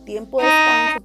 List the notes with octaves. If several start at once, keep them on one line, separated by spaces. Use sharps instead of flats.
D#4